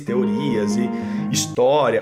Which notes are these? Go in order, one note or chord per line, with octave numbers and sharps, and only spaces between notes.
G#3
A#4
G#3
G#3
F4
A#3
G#2
D#3
D#3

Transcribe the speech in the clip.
teorias e história.